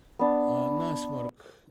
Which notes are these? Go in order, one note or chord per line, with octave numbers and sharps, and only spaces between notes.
B3 D4